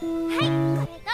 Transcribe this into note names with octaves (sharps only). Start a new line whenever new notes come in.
E4
C#3